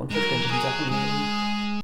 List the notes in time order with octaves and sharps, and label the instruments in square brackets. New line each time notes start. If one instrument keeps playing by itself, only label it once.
[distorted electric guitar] G#3 [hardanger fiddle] A#4
[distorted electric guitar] F#3
E3
F#3
[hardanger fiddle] G#4
[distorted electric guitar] G#3 [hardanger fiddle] G#4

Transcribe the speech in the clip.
unverständlichen Sachen nehmen